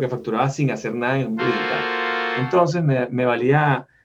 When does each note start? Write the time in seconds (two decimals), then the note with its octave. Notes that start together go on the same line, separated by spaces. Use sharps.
1.38 A#3 F4 F#4 A4 C5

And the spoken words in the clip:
que facturaba sin hacer nada en el mundo digital. Entonces me, valía,